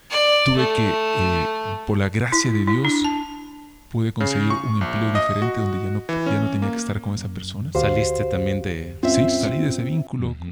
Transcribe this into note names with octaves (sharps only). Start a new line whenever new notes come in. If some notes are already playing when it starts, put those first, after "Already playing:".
D5
A3
E4
E4
D4
A5
C#3
C#6
A#1
D#5
F#4
E3
C#4
A#3
F#2
D2 F#4 G4 C5 F5
G2 C4 C#4 F4 E5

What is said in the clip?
Tuve que, eh, por la gracia de Dios, pude conseguir un empleo diferente donde ya no, ya no tenía que estar con esa persona. Saliste también de... Sí, salí de ese vínculo.